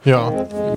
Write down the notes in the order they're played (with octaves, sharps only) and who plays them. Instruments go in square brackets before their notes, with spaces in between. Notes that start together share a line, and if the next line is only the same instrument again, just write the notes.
[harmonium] D#3 C4
A#3
F2 G#3 C4
F2 G#3